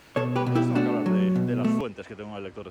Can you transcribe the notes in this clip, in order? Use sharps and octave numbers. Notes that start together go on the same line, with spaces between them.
B2 A4 C#5
G4 B4
B2
E4 G4
A3 D4 F#4
F#3
B2
A3